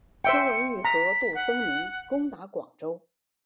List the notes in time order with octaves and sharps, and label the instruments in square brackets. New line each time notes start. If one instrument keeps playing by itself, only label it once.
[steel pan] C5 E5 G5 [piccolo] C#7
[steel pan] A#5 [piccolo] B6
[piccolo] F#5